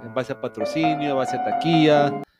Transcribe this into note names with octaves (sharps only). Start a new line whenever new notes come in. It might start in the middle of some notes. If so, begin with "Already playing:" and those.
Already playing: A2
D5
F5
F#5
F#5
F5
F5
D3 G#3 F5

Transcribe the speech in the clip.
¿En base a patrocinio, en base a taquilla?